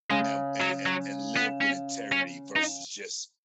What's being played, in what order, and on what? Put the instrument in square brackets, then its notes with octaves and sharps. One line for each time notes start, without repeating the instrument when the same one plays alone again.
[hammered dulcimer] C#3 [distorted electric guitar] G#3
[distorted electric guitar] F#3
F#3
B3
C#4
C#4
D#4